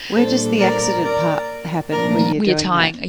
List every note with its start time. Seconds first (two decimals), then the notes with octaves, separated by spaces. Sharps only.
0.15 A#2 G3 A#3 D4 A4 C5
0.59 A#4 D5
1.03 A#4 D5
1.91 A#2 F3 A#3 D4 A#4 D5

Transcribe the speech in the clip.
Where does the accident part happen when you're When you're tying, that?